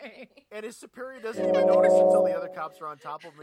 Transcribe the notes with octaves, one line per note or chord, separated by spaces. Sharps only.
G#2 F#3